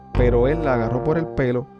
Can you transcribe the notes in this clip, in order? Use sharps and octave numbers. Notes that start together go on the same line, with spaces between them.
G1 A#2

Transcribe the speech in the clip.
pero él la agarró por el pelo